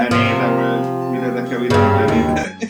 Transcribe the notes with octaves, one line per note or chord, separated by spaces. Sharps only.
C3 F3
G2 C#3
D#2